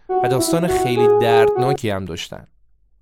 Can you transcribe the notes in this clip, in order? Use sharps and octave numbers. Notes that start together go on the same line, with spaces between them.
F#4
E4
F#4
G#4
G#4
F#4